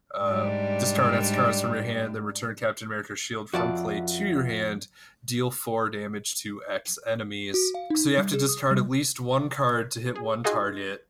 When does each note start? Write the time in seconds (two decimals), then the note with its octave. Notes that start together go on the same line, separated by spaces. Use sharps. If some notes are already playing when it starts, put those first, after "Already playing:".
0.24 G#2 G3 D4
3.54 F2 F4 F#4 D5 E5 F#5 A5
7.54 F#4
7.74 F5
7.90 D#4
8.18 G3
8.34 G#4
8.49 D#6
8.71 G3
10.15 G#4
10.44 D#4 F4 F#4 G#4 D#5 C6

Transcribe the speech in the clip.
Uh, discard X cards from your hand, then return Captain America's shield from play to your hand. Deal four damage to X enemies. So you have to discard at least one card to hit one target.